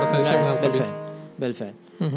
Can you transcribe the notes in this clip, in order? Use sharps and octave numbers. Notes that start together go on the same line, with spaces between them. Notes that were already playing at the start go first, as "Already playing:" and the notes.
Already playing: D#3 G#3 A#3 D#4
D#3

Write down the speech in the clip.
مثلا شيء نعم. من هالقبيل بالفعل بالفعل.